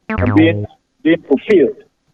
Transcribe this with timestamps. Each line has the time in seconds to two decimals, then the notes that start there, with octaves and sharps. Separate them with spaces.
0.10 A3
0.18 F#2
0.26 G#2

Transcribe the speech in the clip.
and being, being fulfilled.